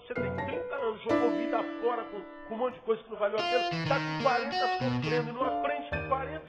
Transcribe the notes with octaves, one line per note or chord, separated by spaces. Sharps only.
F#1 C3 B4 F6 C7
G2 C#5 A5 A#6
B4
B5
D4 E4
F4
E3
D#3
A#3
F#4
B2
D#3
D4 A4 F5
D#2 D5 G6 A6 D#7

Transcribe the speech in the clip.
Você tem 30 anos, jogou vida fora com, com um monte de coisa que não valeu a pena. Está com 40 sofrendo e não aprende com 40.